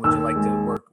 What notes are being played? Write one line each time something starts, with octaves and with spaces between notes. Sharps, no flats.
D#2 E6
G#3